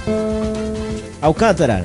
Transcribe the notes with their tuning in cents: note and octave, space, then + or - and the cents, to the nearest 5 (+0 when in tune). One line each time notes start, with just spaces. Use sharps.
A3 -25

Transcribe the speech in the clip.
Alcântara.